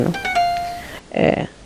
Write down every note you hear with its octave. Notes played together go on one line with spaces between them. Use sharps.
G5
F#5
F5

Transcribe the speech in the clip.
¿no? Eh,